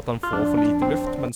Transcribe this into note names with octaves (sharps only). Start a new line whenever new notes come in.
F4
F2 D4
D4
F2
C4
C4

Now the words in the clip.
at den får for lite luft, men